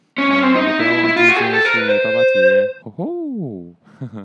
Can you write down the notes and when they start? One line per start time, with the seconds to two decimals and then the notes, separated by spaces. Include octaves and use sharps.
0.18 C#4
0.31 C#4
0.43 C4
0.55 D#4
0.67 D#4
0.79 E4
0.91 E4
1.04 E4
1.16 F4
1.28 F#4
1.36 G#4
1.41 G4
1.53 A4
1.65 A#4
1.77 B4
1.89 C5